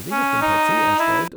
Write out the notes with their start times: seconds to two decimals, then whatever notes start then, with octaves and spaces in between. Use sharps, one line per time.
0.12 C#4
0.42 D#4
1.00 E4